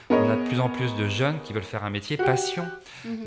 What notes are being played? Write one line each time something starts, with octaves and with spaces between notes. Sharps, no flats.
B3 G#4 A#4 C#5 D#5
F#4 G4